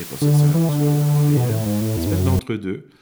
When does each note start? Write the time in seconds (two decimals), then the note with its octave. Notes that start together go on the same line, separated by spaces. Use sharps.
0.21 D3
0.54 E3
0.69 D3
1.37 B2
1.49 A2
1.66 G#2
1.81 A2
1.97 E2
2.07 G#2
2.12 F#2